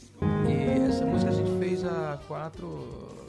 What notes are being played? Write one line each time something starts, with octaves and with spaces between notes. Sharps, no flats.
G#2 D#3 G#3
A#3
C4
A#3
G#2 D#3 F#3